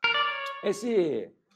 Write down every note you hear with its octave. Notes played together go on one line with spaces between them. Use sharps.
A#4
D5
C#5